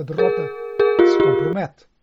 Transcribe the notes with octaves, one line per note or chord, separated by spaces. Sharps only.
G#4 A#4
G#4 A#4
F4 G4
F4 G4